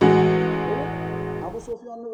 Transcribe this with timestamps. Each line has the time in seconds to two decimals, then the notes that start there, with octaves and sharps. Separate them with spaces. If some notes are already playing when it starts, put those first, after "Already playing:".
0.01 A1 G#3 F#4 G#4